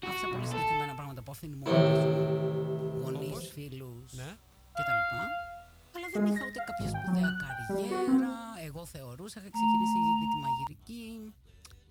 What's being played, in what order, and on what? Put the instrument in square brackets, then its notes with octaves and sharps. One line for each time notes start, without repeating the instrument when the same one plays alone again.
[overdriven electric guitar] F#4
B1
A4
[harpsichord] A1 C3 D#3 E4
[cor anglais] F5
[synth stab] C7
G#3
A#6
F5
G#1
G5
F#3
F#6
G5
G3
F#4
C4
[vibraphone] A3 [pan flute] A#5